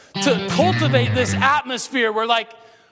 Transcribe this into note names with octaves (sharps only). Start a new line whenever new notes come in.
G3
F3
G3
F3
G#2
A#2
C3
A#2
G#2
G2
G2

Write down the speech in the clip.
to cultivate this atmosphere where, like,